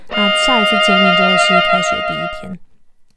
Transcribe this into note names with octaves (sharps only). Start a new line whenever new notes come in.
D#5 F5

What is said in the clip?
那下一次见面就会是开学第一天。